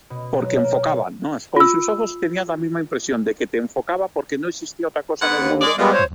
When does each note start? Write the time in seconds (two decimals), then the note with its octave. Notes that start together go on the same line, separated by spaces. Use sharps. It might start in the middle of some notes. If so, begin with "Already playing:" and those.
0.10 B2
0.40 F#3
0.64 A#3
1.56 F4 E6
5.21 G#2 B3 F#5
5.33 D#2
5.61 G#3 D5
5.78 A#2 G3 G#3 B3
5.93 C5 C#5